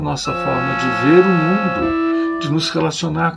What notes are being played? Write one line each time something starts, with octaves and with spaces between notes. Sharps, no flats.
F3 C#4 E6
E4 D5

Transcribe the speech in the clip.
nossa forma de ver o mundo, de nos relacionar